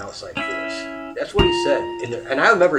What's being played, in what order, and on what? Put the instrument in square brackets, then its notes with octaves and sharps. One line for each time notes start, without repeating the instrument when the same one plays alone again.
[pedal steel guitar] C#4 E4 E5
[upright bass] F4 [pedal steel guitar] A#5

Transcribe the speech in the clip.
outside force. That's what he said. And, and I remember